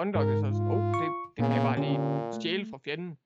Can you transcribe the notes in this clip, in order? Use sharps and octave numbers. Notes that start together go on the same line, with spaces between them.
G#2 A#4
F4
C#6
A#2 C#3 A#3 B3
A#2 D3 C#4 G4
A3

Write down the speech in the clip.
unlocket, så er det sådan, oh, det, det kan jeg bare lige stjæle fra fjenden,